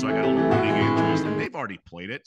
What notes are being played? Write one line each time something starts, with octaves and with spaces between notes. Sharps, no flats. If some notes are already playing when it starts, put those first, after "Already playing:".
Already playing: C3
E3 A3
C3 G4
E3 A3
A2 F#4
E3 G#3
A2
E3 G#3
D#3
G#3